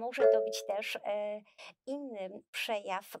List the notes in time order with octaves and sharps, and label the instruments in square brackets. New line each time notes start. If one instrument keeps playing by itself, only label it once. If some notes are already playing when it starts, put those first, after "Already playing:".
[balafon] A4 C#5 E5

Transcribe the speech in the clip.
może to być też e, inny przejaw